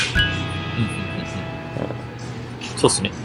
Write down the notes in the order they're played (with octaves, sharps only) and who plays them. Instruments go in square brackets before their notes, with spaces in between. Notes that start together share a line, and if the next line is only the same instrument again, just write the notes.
[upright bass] F#2 D#3 [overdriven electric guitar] E4 G#4 [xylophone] F#6 G#6 F#7